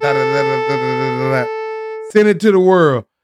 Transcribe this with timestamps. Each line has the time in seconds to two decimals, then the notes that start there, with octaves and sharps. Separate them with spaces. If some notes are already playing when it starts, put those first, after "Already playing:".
Already playing: A4
1.21 A4